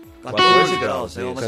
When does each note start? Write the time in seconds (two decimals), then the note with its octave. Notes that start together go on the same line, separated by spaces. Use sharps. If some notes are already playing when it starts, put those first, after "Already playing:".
0.39 F#4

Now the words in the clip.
14 graus, é uma isso.